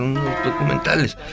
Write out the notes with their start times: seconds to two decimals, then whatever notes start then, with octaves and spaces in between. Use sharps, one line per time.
0.15 D#4
0.26 F3
0.37 E4